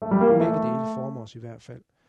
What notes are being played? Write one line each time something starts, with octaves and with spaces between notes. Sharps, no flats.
A3
G3
A#3
E3
A3